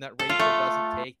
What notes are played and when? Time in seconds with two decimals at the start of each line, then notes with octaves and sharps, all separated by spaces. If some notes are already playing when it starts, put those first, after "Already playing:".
0.19 A4
0.29 F4
0.39 A3